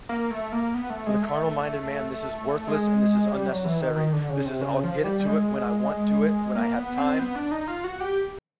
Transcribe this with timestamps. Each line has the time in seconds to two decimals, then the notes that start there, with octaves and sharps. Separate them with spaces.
0.09 A#3
0.31 A3
0.52 A#3
0.74 B3
0.90 A3
1.07 G#3
1.22 A3
2.68 G#3
3.32 G3
3.48 F#3
3.65 E3
3.81 D#3
3.96 D#3
4.13 D3
4.29 C#3
4.46 C3
4.61 C#3
4.83 F3
5.04 G3
5.19 G3
5.26 G#3
6.55 A#3
6.76 B3
6.98 C4
7.20 B3
7.36 D4
7.51 D#4
7.68 F4
7.84 F#4
8.00 G4